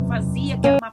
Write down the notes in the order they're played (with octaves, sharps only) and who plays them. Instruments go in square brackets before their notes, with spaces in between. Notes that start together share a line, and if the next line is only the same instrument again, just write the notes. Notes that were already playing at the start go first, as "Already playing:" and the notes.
Already playing: [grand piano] F#1 E2 C3
[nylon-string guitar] C#4